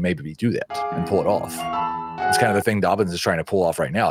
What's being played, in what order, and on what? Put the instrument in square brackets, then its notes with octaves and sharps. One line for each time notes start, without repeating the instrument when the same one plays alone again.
[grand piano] G#4 F5 D6
[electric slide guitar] E2
[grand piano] F5 C#6 F7
A5 B5 E6
F#4 G#4 F#5